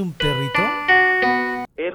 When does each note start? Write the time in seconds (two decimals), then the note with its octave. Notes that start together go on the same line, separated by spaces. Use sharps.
0.20 B4
0.55 D4
0.89 F#4
1.22 B3